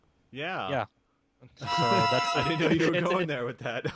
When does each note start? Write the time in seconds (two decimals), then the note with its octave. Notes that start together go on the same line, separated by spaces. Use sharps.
1.67 F5 B5 E6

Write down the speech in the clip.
yeah, yeah. So that's I didn't know you were going there with that.